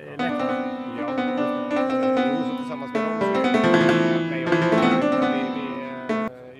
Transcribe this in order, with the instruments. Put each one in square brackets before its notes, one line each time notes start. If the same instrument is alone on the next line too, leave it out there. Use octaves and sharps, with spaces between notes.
[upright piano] B3
D4
C4
B3
D4
C4
B3
C4
D4
D4
C4
C4
C4
B3
A3
G3
C4
B3
A3
F3
E3
F3
E3
F3
E3
F3
A3
C4
B3
C4
D4
C4
B3
A3